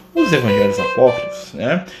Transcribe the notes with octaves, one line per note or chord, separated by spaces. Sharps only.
C5
B4
C5
D5